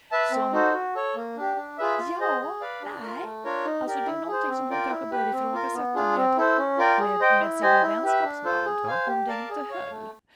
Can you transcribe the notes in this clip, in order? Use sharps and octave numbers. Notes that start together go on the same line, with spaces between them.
B4 E5 A5
C4
D#4 F#4 A4 C5
F#4
A4 C#5
A#3
D4 G4
D4
F4 G#4 B4 E5
F4
G#4 C5 D#5
G#4
B4 D5 F5
D4
F4 A#4
A3
D4 F4 A#4 C#5
D#4
G4 A#4 D5
E4
G#4 C5
C4
F4 A#4 D5 G5
E4
G4 B4
C4
F4 A#4
B3
D4 F4 G#4
C4
E4 A4 C5
C#4
F4 A#4 D5 G5
G#4
C5 D#5 G5
E4
G4 C5 D#5 G#5
E4
G4 B4 E5
D4
F4 A4 C5
G#4
C5 F5 G#5
G4
A#4 D5 F5 A5
G#4
C#5 F5
A3